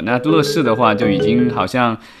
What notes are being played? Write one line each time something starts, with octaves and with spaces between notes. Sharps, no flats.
B4
D3 G#3 D4 G#4
A4
A4
B4
E2 D3 G#3 D4 B4
G#4
A4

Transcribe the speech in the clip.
那乐视的话就已经好像。